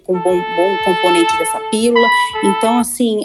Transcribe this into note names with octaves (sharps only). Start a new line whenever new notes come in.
A4
B5
A4